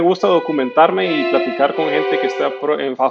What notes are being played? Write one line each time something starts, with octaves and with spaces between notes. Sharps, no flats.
B4
F4 E5 E6
G4 B4 C5 F#5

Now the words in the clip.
gusta documentarme y platicar con gente que está a